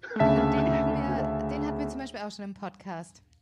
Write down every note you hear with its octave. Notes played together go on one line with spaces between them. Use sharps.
D2 C#3 E5 A5 B6